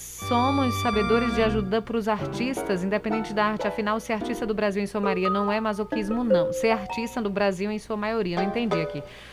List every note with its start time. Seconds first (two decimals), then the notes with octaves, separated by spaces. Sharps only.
0.22 G2 D6
0.93 C2 A#3
2.19 C#2 E3 C#4 G4 E6
2.33 E3 G3
2.57 C#4 E4 G#4 A#4 F#5
3.09 D#3 D#4 F4 F#5 A5 E6
3.59 B4 C#5 D5 E5 G#5 A5
4.21 A#3 B3 D#4 F4 G4
5.03 A4
5.25 D#6
5.48 A5
5.92 D#4
6.11 A#4
6.30 C5
6.71 F#5
6.90 A#5
8.37 G#3 F4 G4
8.71 G#4 B4 D5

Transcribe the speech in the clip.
somos sabedores de ajuda para os artistas, independente da arte. Afinal, ser artista do Brasil em sua maioria não é masoquismo, não. Ser artista do Brasil em sua maioria, não entendi aqui.